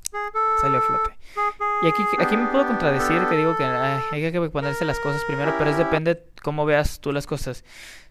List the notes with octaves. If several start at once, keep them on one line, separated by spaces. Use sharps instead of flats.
G#4
A4
G#4
G#4
B3 D4 G4
A4
A#4
C#4 E4 G4